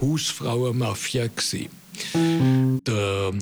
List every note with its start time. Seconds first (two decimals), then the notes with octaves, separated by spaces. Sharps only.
2.15 E3
2.40 C3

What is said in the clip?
Hausfrauenmafia. Da